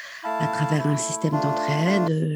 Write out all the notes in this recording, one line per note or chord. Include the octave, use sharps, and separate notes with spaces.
A3 E4 F5 A5
A3 E4
A3 D4 F4
A3 D4 F4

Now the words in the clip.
à travers un système d'entraide.